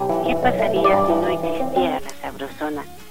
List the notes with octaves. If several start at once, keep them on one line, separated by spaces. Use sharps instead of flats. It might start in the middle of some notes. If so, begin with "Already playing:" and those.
Already playing: B1 G4
E3
E3
B1
A3
E3
D5
G2
E3
E3
E3
C4
C4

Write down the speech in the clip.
¿qué pasaría si no existiera la sabrosona?